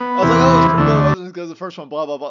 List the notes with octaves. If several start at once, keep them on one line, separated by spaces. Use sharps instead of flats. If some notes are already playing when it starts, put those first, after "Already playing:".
Already playing: B3
E2 C3 E3
D2 D3 A3